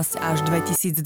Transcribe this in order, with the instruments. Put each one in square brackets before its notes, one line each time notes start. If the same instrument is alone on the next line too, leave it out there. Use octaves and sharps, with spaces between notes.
[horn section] G2 F#3 B3 D4 A4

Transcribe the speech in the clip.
až 2022.